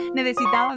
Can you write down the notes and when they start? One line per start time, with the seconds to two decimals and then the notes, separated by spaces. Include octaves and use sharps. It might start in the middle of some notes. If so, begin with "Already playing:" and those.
Already playing: F4
0.37 C#5 D#6
0.45 C#6
0.53 C6